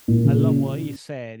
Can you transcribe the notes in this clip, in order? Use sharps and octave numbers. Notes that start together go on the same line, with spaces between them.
A#2
C#3